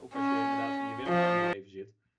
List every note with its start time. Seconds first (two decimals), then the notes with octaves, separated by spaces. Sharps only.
0.15 C#4
1.08 F3